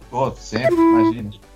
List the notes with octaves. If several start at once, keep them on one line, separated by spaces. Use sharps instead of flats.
E5
F4
E4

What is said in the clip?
Pô, sempre, imagina.